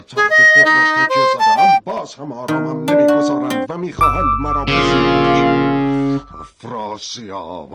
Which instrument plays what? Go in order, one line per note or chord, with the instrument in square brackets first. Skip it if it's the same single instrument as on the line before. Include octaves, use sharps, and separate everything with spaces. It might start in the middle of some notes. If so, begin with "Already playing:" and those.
[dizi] G#4
D#5
D#4
C5
A5
G5
[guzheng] D#3
D4
F#4
C4
[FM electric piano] G1 D6 E6
[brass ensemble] A#1 A#3 F4 [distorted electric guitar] C#3